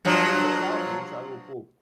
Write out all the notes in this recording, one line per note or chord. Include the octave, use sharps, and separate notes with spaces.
G2 F3 F#3